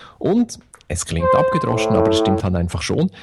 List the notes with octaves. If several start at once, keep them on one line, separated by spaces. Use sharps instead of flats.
C5
A2